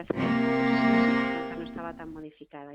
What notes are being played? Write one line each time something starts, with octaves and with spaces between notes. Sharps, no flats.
C3 A#3